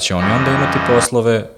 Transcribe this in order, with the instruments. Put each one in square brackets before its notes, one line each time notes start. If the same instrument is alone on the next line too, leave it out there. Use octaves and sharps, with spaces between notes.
[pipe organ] F2 C#3 E3 G3 D#5